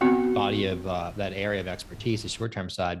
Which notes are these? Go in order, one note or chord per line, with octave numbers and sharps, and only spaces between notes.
B3 C4 F#4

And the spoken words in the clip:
body of uh, that area of expertise, the short-term side.